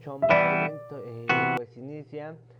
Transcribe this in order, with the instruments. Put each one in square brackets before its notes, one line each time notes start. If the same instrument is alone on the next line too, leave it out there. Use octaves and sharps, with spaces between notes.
[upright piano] E5
[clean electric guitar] E3 G3 B3 E4 [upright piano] D5
[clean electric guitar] C3 E3 B3 F#4